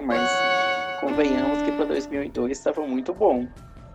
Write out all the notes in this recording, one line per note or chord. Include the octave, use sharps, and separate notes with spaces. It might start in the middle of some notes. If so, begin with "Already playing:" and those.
C#5 F#5
D4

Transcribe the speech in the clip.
Mas convenhamos que para 2002 estava muito bom.